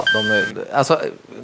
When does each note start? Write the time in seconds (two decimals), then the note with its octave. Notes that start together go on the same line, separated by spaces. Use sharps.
0.07 G6